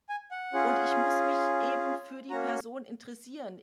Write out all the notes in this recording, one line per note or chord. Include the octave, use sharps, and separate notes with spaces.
G#5
F#5
C#4 F4 G#4
A#3 C#4 F#4 A#5